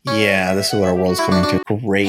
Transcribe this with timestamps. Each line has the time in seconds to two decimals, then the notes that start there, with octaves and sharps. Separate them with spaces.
0.07 C#4
0.33 C#5
0.45 E5
0.58 E5
0.69 F#5
0.82 E5
0.95 G4
1.06 F#4
1.19 E4
1.32 D4
1.43 D4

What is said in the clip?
Yeah, this is what our world's coming to. Great.